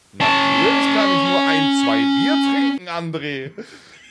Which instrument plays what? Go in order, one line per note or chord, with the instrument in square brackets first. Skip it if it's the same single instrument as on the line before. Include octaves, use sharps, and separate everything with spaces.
[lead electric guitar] C#4 A5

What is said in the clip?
Natürlich kann ich nur ein, zwei Bier trinken, André.